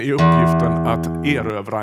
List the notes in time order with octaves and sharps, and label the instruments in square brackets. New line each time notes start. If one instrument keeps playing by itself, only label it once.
[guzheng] E2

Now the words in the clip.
i uppgiften att erövra